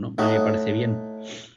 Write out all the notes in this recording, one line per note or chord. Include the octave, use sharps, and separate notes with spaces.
A2 D#4 F#4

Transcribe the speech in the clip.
¿no? A mí me parece bien